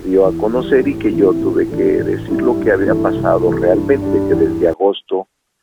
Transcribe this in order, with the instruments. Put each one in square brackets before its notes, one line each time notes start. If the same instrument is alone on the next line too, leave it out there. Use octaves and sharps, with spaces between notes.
[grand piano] E2
E3 G3
A2
E3 C4 E4
A2
E3 A3 D4
A1
A2 G3 E4
G2
E3 A3 E4
C2
C3 E3 A3
G2
G3 D4
E2